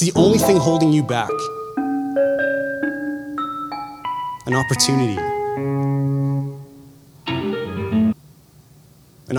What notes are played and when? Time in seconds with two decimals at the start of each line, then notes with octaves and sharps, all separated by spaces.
0.15 E2 B2 G#3 D#4 E4
0.41 C5 E5 G5 B5
1.09 D6
1.29 A4
1.77 C#4
2.16 C#5
2.39 D5
2.83 D4
3.38 E6
3.72 G#5
4.05 B5
4.52 A#5
4.76 B3
5.17 G#4
5.57 C#3
7.28 F#2 C3 E4 F4 A#5
7.41 G#3 D4 G4
7.53 A#4
7.65 F#2 G#4
7.77 G2 G3
7.91 F#2 A2 A3 D#4